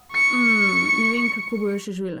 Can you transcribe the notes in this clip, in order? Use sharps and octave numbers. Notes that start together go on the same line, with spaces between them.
C#6 C#7